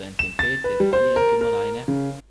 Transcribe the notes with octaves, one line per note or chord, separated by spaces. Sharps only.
E7
A6
B4
G3
C5
A#4
A#4
C#3